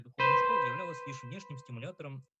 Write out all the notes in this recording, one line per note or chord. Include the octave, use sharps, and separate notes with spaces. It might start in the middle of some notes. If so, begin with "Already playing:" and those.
B4 C5